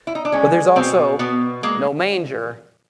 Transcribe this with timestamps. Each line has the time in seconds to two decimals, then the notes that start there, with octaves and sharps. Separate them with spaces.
0.07 E4
0.15 D#4
0.25 D4
0.32 G#3 C#4
0.76 B2 C4
1.19 B2 B3
1.63 G#3 A#3